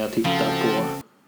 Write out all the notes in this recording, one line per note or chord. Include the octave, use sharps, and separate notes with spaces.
C#3 F3 C4 F#4 A4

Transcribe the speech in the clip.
jag tittat på